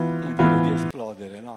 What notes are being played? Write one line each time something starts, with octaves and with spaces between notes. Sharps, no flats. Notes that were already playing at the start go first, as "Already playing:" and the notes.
Already playing: E3 B3 F4
E3 B3 F4